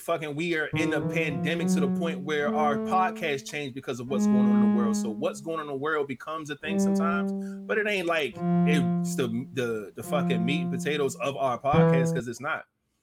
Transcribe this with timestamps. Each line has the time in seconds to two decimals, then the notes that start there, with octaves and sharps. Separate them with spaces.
0.73 D#3
1.01 E3
1.30 F3
1.59 F#3
2.43 A3
4.12 G#3
6.66 G3
8.36 F3
10.04 F3
11.74 E3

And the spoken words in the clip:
Fucking, we are in a pandemic to the point where our podcast changed because of what's going on in the world. So what's going on in the world becomes a thing sometimes, but it ain't like it's the the the fucking meat and potatoes of our podcast because it's not.